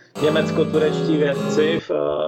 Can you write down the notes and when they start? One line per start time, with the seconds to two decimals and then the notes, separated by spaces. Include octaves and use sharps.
0.16 G2 E3 A3 D4 D#4
0.74 E2 C#3 F#3
1.32 F2 C3 D#3 G#3 C#4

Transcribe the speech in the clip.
německo-turečtí vědci v,